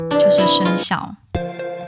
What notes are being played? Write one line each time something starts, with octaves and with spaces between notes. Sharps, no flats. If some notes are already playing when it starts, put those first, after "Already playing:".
Already playing: E3
C3 D4
B3 E4
G#3 F4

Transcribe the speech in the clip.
就是生肖。